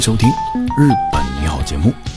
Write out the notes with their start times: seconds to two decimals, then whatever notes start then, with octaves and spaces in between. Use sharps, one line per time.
0.24 A5
0.37 A5
0.55 B3
0.70 A#5
0.90 G5
1.14 A#5